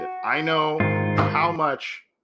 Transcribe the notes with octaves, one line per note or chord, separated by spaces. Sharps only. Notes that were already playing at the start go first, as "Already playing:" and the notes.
Already playing: F#4
G#2 D#3 F4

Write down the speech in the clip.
it. I know how much